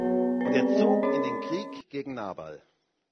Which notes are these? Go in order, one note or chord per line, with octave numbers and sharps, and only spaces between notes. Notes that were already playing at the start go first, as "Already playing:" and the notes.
Already playing: F#3 B3 B4
B4
G3 C4 C5
G#3
C#4 C#5